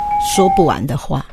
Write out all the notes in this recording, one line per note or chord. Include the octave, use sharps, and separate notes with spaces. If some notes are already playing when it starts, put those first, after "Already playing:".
Already playing: G#5
G#5
G5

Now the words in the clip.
说不完的话。